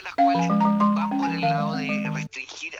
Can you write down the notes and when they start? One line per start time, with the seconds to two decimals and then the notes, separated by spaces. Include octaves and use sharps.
0.18 C#4 F5
0.35 F3 G#5
0.50 G#3
0.60 A#5
0.65 G#3
0.80 G#3 C6
0.96 G#3 A#5
1.11 C#4
1.23 G#5
1.27 F3
1.43 D#3 F5
1.58 G#3
1.73 C4
1.89 G#3
2.05 D#3